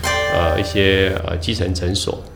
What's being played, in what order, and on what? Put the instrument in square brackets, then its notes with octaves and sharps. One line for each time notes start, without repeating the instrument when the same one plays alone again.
[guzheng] D5 G5 C6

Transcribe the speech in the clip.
呃一些呃基层诊所